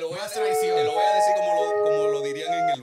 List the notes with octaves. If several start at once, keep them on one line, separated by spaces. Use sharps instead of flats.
A4 F#5
D#5 G#5
G#4
F5